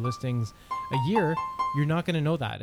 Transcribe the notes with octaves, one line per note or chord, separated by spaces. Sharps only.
D6
C6
A#5
A5
C6
C6